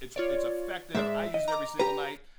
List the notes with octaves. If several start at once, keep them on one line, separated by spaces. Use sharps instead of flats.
F4 C#5 D5
G#2 G#3 D5 E5
D#5
A#5 D6
G4 B4 A#5